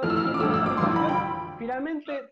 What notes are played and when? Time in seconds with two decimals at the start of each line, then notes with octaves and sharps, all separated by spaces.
0.02 F2 E3 A3 F6
0.10 E6
0.17 F6
0.34 D6
0.40 G1 F2 D3 A3 E6
0.54 E6
0.66 D6
0.77 G1 F2 E3 G3 C6
0.96 B5
1.09 G5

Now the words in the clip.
ver quién iba a salir campeón. Finalmente,